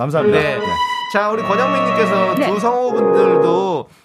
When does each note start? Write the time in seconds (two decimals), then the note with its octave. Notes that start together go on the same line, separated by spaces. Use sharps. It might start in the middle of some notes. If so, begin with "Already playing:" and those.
0.18 G#3
0.62 B5
1.32 A#2 F#3 D4 C#5 D#5 E5
2.88 C#2 B2 G#4 A#4 C5